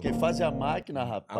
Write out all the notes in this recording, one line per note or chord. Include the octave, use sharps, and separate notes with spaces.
D#1 A#3